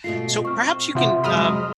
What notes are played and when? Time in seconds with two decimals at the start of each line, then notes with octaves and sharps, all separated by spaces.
0.04 B2 A3 F4 C7
0.45 C4 C#6 F6
0.95 C3 F3 E5 F#5 C6
1.24 F2 F#3 G#3 B5 D#6 F6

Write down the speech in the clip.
So perhaps you can uh,